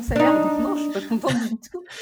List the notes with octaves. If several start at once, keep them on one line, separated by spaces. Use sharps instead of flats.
D4 D#4